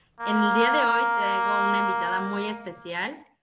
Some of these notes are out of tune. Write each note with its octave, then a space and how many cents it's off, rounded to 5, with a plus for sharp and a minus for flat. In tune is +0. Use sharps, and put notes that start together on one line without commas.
A#3 +5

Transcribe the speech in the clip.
En el día de hoy traigo una invitada muy especial.